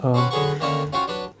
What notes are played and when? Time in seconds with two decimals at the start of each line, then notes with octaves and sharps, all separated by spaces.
0.14 C4 C#4 F#4 B4
0.31 D3 F#3 G#4 B4 F#5 C#6
0.60 D3 D#3 A#3 C#4 C#5 D5
0.93 C#4 F4 F#4 C5 F5 G5
1.07 F#3 D4 B4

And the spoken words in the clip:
A